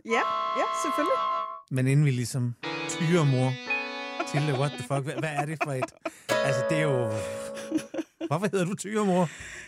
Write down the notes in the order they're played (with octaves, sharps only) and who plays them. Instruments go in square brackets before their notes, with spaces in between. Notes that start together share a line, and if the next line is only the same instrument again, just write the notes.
[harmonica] E5 C6 C#6
[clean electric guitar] D3 A#4 [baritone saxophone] E3 [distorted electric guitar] C#4 G#4
[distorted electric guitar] B3
[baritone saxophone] C#4 [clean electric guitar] A4 G#5
[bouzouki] A3 C#4 B4 D#5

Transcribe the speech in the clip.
Ja, ja, selvfølgelig. Men inden vi ligesom tyrer mor til what the fuck, hvad, hvad er det for et... Altså, det er jo... Hvorfor hedder du tyremor?